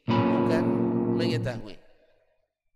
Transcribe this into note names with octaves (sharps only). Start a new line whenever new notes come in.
B1 A#2 C#4 B5